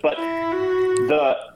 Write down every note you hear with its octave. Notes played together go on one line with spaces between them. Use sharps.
E4
F#4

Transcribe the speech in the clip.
But the,